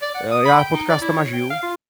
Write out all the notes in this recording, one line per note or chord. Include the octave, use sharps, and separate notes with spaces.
D5
F#5
D#6
B5
G5
D#4
D5
E4
C#5
G5
F5
F4